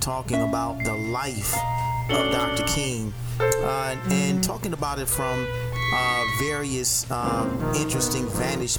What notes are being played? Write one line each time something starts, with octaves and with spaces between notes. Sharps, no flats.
C#4 E5
C7
D#5 F5 A#5
C#4 D4 F#4 A4 C#7 F#7 G7
A4 C5
F#3
B4
C#6 B6
C#2 E3 A#3 C4
D#2 C3 D#3 F3
C3 D#3 B3
D3 D#3 F3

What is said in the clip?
talking about the life of Dr. King uh, and talking about it from uh, various uh, interesting vantage